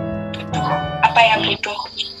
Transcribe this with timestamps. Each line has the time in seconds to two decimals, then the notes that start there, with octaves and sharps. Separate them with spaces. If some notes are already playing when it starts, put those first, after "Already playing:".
Already playing: G#2 E3 C#5 E5
0.52 E2 D3 F#5
0.70 D5 F#5
1.34 A2 E3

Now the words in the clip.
butuh apa ya butuh